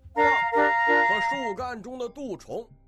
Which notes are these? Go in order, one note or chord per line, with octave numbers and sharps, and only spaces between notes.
D4 A#4 F5 A#5
D4 G4 A#4 F5 A#5
D4 F4 A#4